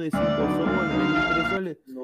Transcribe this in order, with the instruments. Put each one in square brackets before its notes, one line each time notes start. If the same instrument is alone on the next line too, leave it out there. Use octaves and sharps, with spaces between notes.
[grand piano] D2 [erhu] D5
[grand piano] D3 F#3 B3 D#4
[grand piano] D2 [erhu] F5
[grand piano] D3 F#3 B3 D#4
A#1
A#2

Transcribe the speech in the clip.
de 5 soles, menú de 3 soles, No.